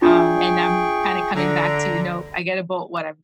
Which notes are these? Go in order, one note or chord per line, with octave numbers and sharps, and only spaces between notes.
D4 F4 G#4 E5 G5 C#6
D3 A#5